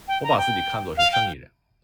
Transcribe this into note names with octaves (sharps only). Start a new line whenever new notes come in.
G5
A#5
G5
F5
G5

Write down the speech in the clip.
我把自己看作是生意人。